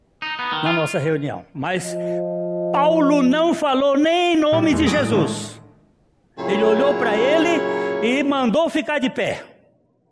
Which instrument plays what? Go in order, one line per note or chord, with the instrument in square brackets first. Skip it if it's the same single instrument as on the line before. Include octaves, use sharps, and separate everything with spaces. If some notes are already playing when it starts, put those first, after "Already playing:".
[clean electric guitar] D#4
B3
D#3
F4
[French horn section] F3 D#5
[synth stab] A#2 G3 D5
E2 G#3 A3
F#3 G3 G#4 D#6 A#6 D7
A2
A2 D3 D#3 G#3 A3
[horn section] A#2 C#3 F#3 C#4 E4 C#5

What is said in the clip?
na nossa reunião. Mas Paulo não falou nem em nome de Jesus. Ele olhou para ele e mandou ficar de pé.